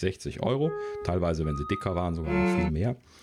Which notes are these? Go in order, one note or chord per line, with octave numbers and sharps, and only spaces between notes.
G#4
D#6
F#3 F4 A4